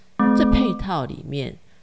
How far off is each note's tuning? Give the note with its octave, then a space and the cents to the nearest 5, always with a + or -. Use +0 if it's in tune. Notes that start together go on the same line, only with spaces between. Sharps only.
A3 -45 C4 -40 D6 +15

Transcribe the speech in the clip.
这配套里面。